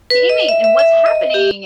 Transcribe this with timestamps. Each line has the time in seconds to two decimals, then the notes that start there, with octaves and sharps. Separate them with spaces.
0.10 B4
0.29 D#5
0.49 E5
0.64 E5
0.79 E5
1.06 D#5
1.34 G4